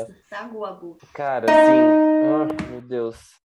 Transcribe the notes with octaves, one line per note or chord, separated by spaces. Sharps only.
D#4